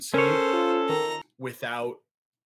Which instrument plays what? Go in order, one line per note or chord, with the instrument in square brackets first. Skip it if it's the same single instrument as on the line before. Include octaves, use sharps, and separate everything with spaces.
[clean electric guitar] C#4 C#5 [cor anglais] A4 [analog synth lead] A#4 [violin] C5
[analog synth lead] F4
[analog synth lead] D#3 [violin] A#5